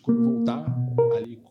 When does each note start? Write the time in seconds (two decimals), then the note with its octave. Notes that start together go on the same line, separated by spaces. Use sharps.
0.09 A#3
0.67 B2
0.98 A#4